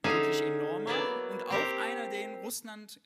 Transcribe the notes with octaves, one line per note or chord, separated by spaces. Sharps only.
D3 C#4 D#4 G#4 E5 F5
F#3 A#3 B3 E4 D5
C4 G4 A#4